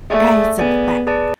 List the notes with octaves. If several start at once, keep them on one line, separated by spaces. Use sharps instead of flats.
A3 G#4 D5 G#5
B3 G#4 D5 G#5
G#4 B4 D5 A5